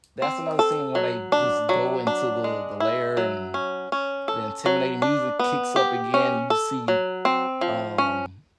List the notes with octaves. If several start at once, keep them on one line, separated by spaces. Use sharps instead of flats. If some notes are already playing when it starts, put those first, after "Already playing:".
C4
A4
F#3
D4
F#3
D4
G#3
E4
F#3
C#4
C#4
A4
F#3
D4
B3
G4
C#4
A4
F#3
C4
F3
C#4